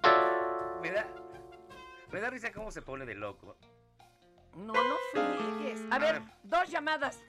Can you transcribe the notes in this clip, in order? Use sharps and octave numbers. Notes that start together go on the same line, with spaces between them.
F4 F#4 A4 C#5 D5 E5
B4 C5 B5 C6 B6
C4 D4 D#4 G#4 F5
A3 D6